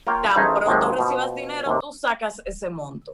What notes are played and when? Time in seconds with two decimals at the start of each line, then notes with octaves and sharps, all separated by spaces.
0.07 A#3 F4 A#4 C#5 F5 G5
0.35 A1 A3 D#4 G#4 C5 F5
0.66 D#2 C3 F3 F#3 G#3
0.98 B2 F3
1.66 D#2 C3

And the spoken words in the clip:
tan pronto recibas dinero, tú sacas ese monto.